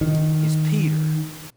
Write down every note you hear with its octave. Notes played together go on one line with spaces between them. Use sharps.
D#3